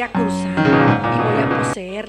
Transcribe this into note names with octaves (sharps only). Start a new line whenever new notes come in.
F#2
D#3
C#3
B2
A#2
G#2
A#2
B2
C#3
C#3
B2